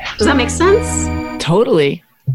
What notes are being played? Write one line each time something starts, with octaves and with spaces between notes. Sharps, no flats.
E2 D4 G#4
B3 D#4 D7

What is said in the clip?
Does that make sense? Totally.